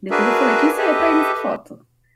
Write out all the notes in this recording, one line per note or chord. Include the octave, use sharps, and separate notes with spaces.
D4 F#4 G#4 A#4 B4 E5
G4 A4 B4 D#5 E5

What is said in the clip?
Depois eu falei, quem sou eu para ir nessa foto?